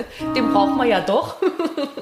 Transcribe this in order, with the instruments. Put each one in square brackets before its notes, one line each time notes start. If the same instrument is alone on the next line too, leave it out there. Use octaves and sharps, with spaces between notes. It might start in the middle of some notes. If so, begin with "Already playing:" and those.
[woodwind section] C#4 [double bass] D#4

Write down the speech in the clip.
den braucht man ja doch,